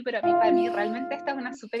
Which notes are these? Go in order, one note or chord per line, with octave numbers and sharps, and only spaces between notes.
F4